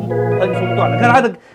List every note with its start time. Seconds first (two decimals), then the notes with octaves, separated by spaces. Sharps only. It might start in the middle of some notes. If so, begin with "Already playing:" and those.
Already playing: A#2 F3
0.10 G#4 B4
0.32 B4 D#5
0.53 A#2 F3 C#5 F5